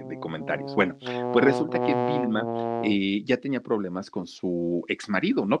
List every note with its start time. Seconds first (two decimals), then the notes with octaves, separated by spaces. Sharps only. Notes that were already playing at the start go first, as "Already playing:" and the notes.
Already playing: C3
0.38 C#3
1.03 B2
1.69 B2
2.34 A#2